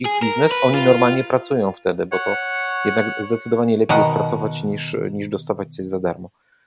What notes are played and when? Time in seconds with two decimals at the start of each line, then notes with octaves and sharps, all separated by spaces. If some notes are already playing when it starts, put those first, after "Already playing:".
0.05 G#4
0.22 A#4
0.52 B4
0.74 F4
2.12 C#5 F#5
3.89 B2 D#3 F#5